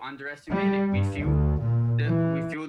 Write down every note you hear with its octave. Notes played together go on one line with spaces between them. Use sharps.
G3
G2
D2
A#2
E3